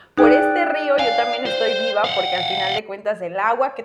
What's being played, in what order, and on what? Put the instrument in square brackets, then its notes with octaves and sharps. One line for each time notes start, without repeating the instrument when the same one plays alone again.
[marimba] D#4 G#4 G#5 [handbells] D5 G5 F#6
[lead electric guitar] F5 [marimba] G#5
[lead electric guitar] C5
F5 F#5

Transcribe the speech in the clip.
por este río yo también estoy viva porque al final de cuentas el agua que